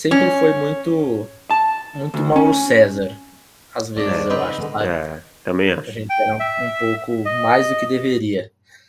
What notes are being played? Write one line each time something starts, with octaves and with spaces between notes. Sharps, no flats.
C#4
A5
D2
C#4
G#2 G#3 A3 D4 D5
C#3 C4 D#4 B4
D3 D#3 G#3 B3
G5
E5
D#5